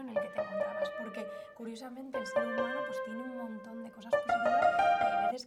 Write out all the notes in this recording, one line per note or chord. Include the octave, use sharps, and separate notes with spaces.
D5
D#5
D5
D5
C5
D5
C5
D5
F5
D#5
F5
G5
F5